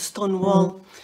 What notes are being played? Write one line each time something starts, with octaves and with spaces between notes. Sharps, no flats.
F#3
F3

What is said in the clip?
Stonewall